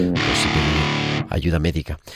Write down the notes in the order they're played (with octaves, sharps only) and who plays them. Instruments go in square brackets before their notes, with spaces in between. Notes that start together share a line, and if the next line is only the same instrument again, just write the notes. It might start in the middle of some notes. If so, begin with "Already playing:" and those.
[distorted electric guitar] D2 A2